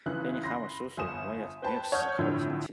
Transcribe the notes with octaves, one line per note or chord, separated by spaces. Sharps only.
G1 C#3 E3 F#6
B5 C6 A#6
G1 G#5 D#6 E7
B4 C5 G5 A5 B5
C#5 F#5 D#6 F6 G6
F2 A2 D3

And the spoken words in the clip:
都已经喊我叔叔了，我也没有时刻的想起。